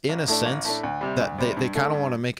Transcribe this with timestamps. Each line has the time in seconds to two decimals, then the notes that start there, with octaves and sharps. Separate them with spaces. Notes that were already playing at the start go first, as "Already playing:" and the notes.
0.09 A1
0.28 A2 A3 D4
0.46 A1
0.65 A2 A3 D4
0.84 D2
1.01 C3 G3
1.20 D2
1.38 C3 G3
1.57 G2
1.75 D3 A3
1.93 G2